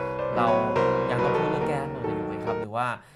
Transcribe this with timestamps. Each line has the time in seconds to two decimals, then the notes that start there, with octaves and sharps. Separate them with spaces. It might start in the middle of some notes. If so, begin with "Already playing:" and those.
Already playing: C2 B4 C#5
0.19 C5 D5
0.33 B2 F#3 B3
0.47 B4 C#5
0.76 C2 A#4 C5
1.18 B2 F#3 B3 B4
1.26 A#4
1.34 A4 B4
1.61 D#2 A#4
2.04 D#3 F#3 A4
2.47 A#4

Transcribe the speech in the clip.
เรายังต้องพูดเรื่องแก้รัฐธรรมนูญกันอยู่ไหมครับ หรือว่า